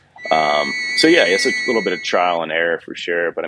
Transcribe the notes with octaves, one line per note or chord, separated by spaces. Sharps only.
B6 C#7